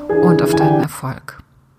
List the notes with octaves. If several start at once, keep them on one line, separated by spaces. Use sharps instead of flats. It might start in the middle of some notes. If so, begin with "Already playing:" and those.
Already playing: D4
E3 G#4 G#5
C#3
E3
G#5
D4 G4 G5